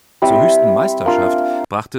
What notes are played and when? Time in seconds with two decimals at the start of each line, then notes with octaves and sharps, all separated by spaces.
0.22 G3 C4 E4 E5
1.06 A#3 D4 F4